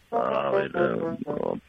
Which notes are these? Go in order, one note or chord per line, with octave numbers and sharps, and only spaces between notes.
A#3
A3
G3
F3
E3
D3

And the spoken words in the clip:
a ver, eh,